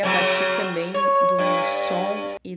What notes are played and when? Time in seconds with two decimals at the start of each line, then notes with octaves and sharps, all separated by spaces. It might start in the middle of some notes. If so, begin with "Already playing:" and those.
0.03 C#3 F#3 C4
0.94 C#5
1.39 G2